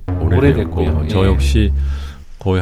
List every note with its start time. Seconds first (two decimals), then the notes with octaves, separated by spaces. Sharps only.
0.08 F#2
0.46 E2
0.86 D#2
1.20 C#2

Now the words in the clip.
오래됐고 오래됐고요. 저 예. 역시 거의